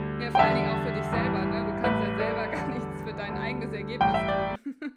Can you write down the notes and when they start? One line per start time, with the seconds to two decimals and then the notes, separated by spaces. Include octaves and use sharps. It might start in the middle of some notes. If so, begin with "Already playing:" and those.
Already playing: D2 D3 G3
0.35 G5
0.39 E2 D3 G3 E5 A5
1.12 A1 G2 E3 G3
1.84 A1 A2 G3 B4 E5
2.20 A4 D5
2.57 E2 D3 G3
3.28 D2 D3 G3
4.00 A1 G2 G3 G5
4.14 E5
4.28 D5